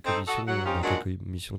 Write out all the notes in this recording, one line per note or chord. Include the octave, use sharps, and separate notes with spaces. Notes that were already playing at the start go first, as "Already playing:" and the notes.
C4 D#4 A4
F#4 A4 D#5
F#3 F#5
C4 C#4 D#4 F4 G4
A#2 F#3 G#3 C#4 D4 F#4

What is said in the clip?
commission, dans quelle commission